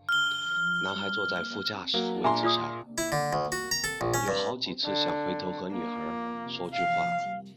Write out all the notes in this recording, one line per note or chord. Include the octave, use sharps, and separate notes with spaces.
F6 G7
F#3 A#3
A#2 G#4 E5 G#5 A#5 C6
F4 D5 D#6
E4
D3
D2
F#4
A#5
A4
A#1
C#4
G2
D3
A#3
F5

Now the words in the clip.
男孩坐在副驾驶的位置上，有好几次想回头和女孩说句话，